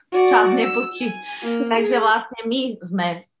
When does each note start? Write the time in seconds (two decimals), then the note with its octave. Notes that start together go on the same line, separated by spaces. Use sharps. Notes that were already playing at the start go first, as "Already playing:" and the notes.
0.12 F#4 D5
0.62 E6
1.01 G#5
1.43 A#3
1.77 G#4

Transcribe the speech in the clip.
čas nepustí. Takže vlastne my sme